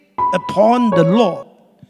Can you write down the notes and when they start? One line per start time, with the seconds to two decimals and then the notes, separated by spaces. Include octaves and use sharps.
0.18 B5
0.92 C#5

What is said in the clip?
Upon the Lord，